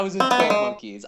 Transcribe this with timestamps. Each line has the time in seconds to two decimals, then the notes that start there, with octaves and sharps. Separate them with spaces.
0.20 C4
0.31 B3
0.40 A3
0.50 G#3